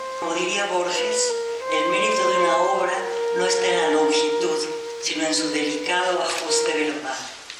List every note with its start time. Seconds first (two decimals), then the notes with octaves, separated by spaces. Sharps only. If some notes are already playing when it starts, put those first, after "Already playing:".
Already playing: C5
0.96 B4
1.30 A#4
1.64 C5
3.02 A#4
5.09 B4
6.47 A#4